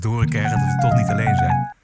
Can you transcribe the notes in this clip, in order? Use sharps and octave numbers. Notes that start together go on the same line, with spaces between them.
C3 D#3 A#3
F#5
C3 F3 G#3 C#4 G#5
F#5
F5
C3 F3 G#3 C#4 D#5
F5
C3 F#3 A#3 F#5
F#5
G#5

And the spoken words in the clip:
te horen krijgen dat we toch niet alleen zijn.